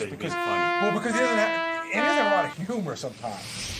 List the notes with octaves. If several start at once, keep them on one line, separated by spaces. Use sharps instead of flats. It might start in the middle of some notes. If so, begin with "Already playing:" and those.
F4
E4
D4